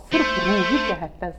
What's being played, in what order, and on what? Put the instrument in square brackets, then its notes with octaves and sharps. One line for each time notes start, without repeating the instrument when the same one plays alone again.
[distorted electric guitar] A3 [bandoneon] C5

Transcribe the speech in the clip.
sırf ruhi cəhətdən